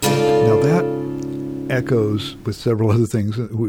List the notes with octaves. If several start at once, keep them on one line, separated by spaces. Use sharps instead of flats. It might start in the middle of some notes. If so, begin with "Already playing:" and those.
G#2 C#3 F4 A4 D5 F5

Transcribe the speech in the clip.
Now that echoes with several other things,